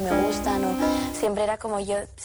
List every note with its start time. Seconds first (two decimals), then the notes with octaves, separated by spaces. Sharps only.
0.10 G#3 D4 F4 B4 D5 G5
0.44 C4
0.79 D4 F4 B4 D#5 B5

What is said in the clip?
me gustan, o siempre era como yo